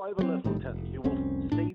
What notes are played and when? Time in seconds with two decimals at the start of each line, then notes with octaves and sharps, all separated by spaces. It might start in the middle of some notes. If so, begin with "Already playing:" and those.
0.19 F#3 G#3 C4
0.44 A#1 A2 D#3 G3
0.57 F1
1.04 F1 C2 C4 C#4
1.52 A1 A2 D4